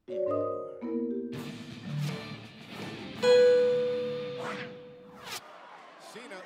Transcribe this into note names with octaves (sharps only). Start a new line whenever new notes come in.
F#4 C#5 D5
G#2 D4 A#4 C5 D#5 D#6
A#3 B3 E4 A#4
G4
D3 F#3
B4 G#5